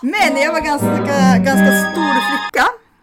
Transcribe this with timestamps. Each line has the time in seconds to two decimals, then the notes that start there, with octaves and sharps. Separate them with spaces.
0.18 A3 B3 D#4
0.79 A2 G3 G#3 A#3 B3 D#4
1.14 G#1 F#3
1.50 G3 D#4 G4 G#6
1.96 G#5 A#5 C6 D#6 G#6 A6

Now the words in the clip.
Men jag var ganska, ganska stor flicka.